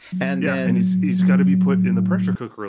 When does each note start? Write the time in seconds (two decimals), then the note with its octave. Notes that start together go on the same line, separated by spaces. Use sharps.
0.12 F#3
0.39 A2
0.66 F#3
0.91 A2
1.19 F#3
1.44 A2
1.71 A2
1.97 A2